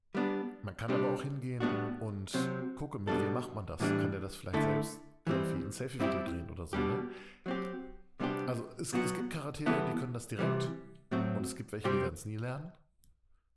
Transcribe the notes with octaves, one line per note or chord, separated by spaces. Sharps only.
G3 B3 D4
C3 G3 D4 G4
A2 G3 B3 D4 F#4
C3 F#3 C4
B2 G3 D4 A4
A2 E3 G3 D4
D3 A3 E4 A4
E3 G3 C4
G3 C4 E4 G4
B2 G3 D4 G4
F#3 C4 G4
C3 G3 B3 D4 G4
B2 F#3 B3 F#4
E3 G3 B3 E4 A4
C3 E3 G3
A2 F#3 C4
C3 G3 C4 G4